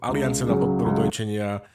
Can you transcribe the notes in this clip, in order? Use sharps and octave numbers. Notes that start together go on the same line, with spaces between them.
C#2
C#3 F#3
C#2